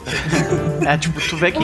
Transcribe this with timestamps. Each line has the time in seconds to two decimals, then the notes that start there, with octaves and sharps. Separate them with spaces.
0.32 F3 F#3 C#4 G4 D5
0.49 A2 D3 E3 D4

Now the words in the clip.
É tipo, tu vê que.